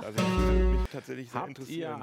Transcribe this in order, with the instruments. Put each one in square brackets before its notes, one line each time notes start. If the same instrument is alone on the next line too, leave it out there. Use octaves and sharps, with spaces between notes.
[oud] F#3
[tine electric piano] A1